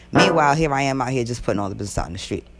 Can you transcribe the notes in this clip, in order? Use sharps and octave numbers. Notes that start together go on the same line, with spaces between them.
C#3 E3 F3 B3 D4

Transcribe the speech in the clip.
Meanwhile, here I am out here just putting all the business out in the street.